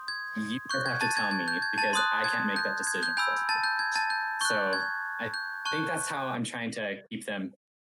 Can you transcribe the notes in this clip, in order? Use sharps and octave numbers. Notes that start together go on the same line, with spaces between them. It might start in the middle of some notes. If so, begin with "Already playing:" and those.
Already playing: C6 D#6 G6
G#6
C#6 F#6 G6
G#6
A5 A6
G#6
G#6
G6
G#6
A5 A6
C6 D#6 F#6
G#6
G6
G#6
G6
G#5 B5 E6 G6
A5 A6
G6
G#6
A5 A6
G6
C#6 F#6 G6
G#6
G6
A5 C#6 F#6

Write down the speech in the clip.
You guys have to tell me because I can't make that decision for you. So I think that's how I'm trying to keep them